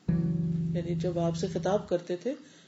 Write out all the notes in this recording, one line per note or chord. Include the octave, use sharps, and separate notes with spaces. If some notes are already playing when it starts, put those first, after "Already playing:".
F#1 C#2 E3 F#3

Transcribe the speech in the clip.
یعنی جب آپ سے خطاب کرتے تھے،